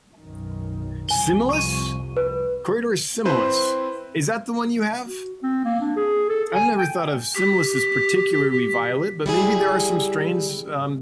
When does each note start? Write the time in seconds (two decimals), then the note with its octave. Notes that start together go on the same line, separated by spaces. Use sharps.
0.20 B1 F#2 D#3
1.09 C2 F2 G#5 G7
1.49 C#6 D#7
2.17 B4
3.25 C4 E4 B4 C5
5.04 F#4
5.43 C4
5.65 A#3
5.81 D4
5.96 G#4
6.29 A4
6.54 G#5
6.78 G5
7.35 G4 B6
9.26 G3 E4 G#4